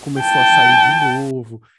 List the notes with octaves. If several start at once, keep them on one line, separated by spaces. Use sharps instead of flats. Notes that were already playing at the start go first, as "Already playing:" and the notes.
G5 A5